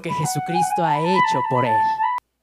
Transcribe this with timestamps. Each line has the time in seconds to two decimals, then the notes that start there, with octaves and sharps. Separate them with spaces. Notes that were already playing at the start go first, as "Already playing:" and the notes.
0.08 B5
0.23 F#5
0.53 G#5
0.61 F#5
0.70 G#5
0.83 A5
0.93 B5
1.04 A5
1.13 B5
1.23 A5
1.34 B5
1.44 A5
1.54 B5
1.64 A5
1.96 A5
2.03 B5